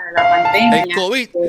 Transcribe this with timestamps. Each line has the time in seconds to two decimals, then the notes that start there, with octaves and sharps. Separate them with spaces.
0.17 F5
0.45 A5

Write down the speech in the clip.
La pandemia. El COVID,